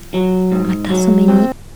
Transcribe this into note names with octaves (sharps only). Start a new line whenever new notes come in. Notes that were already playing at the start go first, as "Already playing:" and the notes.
F#3
G#2
F#3
C4